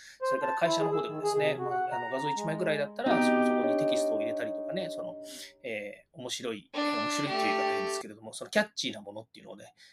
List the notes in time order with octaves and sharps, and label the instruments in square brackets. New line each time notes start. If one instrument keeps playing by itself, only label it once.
[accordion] C5
A5
E4
G#4
E6
D#3
G#4
C3
F#4
F#5
A#5
G#3
[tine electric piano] B3 C4 F#4 [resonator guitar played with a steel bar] D#4 G4
[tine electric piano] D4 C#5 D#5
[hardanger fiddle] D4
A3 G4